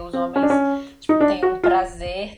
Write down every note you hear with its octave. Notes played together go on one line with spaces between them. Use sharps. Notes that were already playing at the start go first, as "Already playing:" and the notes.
C4
C#4
D4
C#4
D#4
D4
F#4
F4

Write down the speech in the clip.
os homens, tipo, têm um prazer,